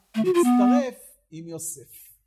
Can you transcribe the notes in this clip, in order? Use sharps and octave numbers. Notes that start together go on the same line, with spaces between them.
A3
F#4
F4
B3